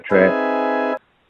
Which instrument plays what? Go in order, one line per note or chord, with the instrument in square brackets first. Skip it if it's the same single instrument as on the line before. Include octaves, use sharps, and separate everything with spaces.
[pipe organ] C4 D#4 G#4 B4 E5 G#5